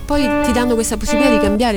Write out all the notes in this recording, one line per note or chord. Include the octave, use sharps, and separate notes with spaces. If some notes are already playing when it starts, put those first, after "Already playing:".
D4
D4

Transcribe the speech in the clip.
poi ti danno questa possibilità di cambiare,